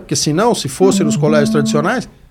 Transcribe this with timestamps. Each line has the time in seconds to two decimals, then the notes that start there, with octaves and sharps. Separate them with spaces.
0.81 C4
0.93 G3
1.04 A3
1.16 D3
1.27 A3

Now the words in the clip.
Porque senão, se fosse nos colégios tradicionais,